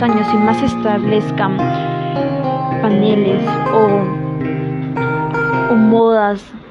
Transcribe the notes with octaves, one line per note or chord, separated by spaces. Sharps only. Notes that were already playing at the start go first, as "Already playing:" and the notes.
Already playing: A#2 F3
G#4
G#4
A#2 F3
C3 D#3
C3 D#3 F4
C3 D#3 C#4
C4
C3 D#3 F3
F#3
G#3
C3 D#3 A#3
G#4
C5
C3 D#3
C3 D#3
C3 D#3 A#4
A#4
C3 F3 A#4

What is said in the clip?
años y más establezcan paneles o, modas